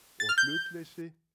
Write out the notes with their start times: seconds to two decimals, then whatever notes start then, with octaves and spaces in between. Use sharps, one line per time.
0.20 A6
0.29 F6
0.38 G6